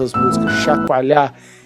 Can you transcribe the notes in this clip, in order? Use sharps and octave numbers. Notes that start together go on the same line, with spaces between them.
A1 E6
A2 E3 B3 E4
A1 F#6
A2 E3 B3 E4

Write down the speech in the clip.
as músicas, chacoalhar